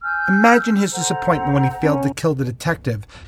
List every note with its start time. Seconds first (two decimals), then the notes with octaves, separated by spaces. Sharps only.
0.02 G#5 E6 F6 G6
0.91 A4 C5 F#5 A#5
1.81 C#4 F#5 G#5 A#5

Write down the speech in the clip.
Imagine his disappointment when he failed to kill the detective